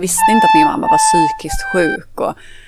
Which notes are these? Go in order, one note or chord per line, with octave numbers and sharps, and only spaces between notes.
A5
A5
G5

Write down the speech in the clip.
visste inte att min mamma var psykiskt sjuk och